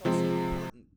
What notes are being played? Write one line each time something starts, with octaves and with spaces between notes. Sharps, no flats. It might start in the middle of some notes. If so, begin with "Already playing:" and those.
C3 F3 G#3 C4